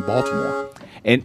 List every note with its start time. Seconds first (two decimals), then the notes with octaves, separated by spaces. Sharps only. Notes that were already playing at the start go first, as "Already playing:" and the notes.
Already playing: C#4 G#4
0.09 F5
0.17 A#5
0.25 G#5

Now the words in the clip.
Baltimore. And